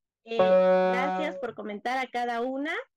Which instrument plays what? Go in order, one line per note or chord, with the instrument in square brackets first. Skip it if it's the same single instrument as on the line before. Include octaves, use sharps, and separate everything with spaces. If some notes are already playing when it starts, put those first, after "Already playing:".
[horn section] F#3 [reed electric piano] C#5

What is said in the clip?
Eh, gracias por comentar a cada una.